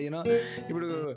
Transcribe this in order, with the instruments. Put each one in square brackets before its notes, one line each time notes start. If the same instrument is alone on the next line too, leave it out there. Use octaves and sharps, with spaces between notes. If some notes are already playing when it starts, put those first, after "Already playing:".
[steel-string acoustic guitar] E2 B2 A#3
B3
C#3 E3 C#4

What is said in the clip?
యూనో ఇప్పుడు